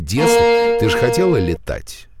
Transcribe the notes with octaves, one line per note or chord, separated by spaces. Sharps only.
A#3
A#3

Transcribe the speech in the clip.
детстве, ты же хотела летать.